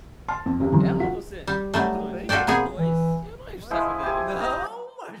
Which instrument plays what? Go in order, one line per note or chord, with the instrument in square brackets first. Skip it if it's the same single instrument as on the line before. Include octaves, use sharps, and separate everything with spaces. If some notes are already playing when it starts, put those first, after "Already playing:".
[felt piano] A5 F6 [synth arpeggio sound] C6
[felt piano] F2
F1 C#2 C3
[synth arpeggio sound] D3 E3 F#3
[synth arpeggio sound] F4 [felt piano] F#4
[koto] G3
F#3 G3 A3
F4 F#4 A4 D5 G5
A#2 B3 C4 G#4
[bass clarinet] E3
[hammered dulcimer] F3 G#3 E4 C5
G4 G#5
D#5 A#5